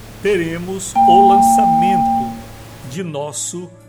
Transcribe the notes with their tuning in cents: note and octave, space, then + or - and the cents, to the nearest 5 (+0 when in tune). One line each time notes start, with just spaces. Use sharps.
A#3 -15 G5 +20